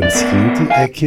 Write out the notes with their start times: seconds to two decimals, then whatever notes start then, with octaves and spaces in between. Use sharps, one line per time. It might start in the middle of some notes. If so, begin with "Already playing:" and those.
0.02 D5
0.15 B3 A4 A#4
0.70 F5 G#5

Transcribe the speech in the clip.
ano seguinte é que